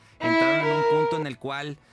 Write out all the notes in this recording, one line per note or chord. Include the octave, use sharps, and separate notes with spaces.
E4
A#4